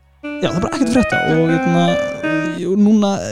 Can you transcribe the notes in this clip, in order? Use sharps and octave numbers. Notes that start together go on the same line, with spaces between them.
D4
E4
E3
D#5
F#5
B3
C4
D5
D#4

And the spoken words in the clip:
já, það er bara ekkert frétta og, jötna, og núna